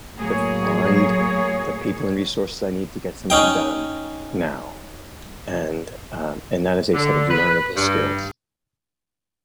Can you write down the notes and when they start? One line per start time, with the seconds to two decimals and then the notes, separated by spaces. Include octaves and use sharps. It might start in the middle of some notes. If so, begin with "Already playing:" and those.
0.17 A2 F#3 A#3 G#4 C#5
3.30 C#4 D#4 G5
6.93 D3
7.30 B4
7.74 G2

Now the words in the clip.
to find the people and resources I need to get something done now. And um, and that is a set of learnable skills.